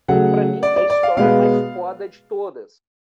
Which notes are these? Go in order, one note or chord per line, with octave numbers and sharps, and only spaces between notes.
C#3 F#3 A3 F#5
D5
D5
D5
F5
B2 G#3 B3 F5